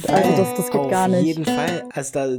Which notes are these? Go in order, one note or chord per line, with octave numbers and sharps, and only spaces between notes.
D4
C#4
B3
B3
B3